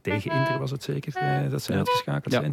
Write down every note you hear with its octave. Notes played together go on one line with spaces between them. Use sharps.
D4
E4
F#4
B4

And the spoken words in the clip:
Tegen Inter was het zeker eh, dat ze ja. uitgeschakeld zijn.